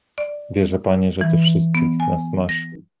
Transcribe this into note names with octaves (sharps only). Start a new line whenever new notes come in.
D5
E3
B3
G#5
A#6